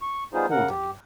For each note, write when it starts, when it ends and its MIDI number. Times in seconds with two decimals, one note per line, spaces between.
0.02 0.24 85
0.34 0.46 55
0.34 0.46 59
0.34 0.46 63
0.34 0.46 65
0.34 0.46 68
0.34 0.46 72
0.51 0.69 49
0.51 0.69 70
0.51 0.69 78
0.69 0.91 67